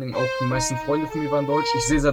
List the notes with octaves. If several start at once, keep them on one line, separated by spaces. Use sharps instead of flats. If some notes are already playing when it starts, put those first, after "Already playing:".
C5
D#4
A4
A#4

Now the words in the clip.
Dingen auch die meisten Freunde von mir waren deutsch. Ich sehe sehr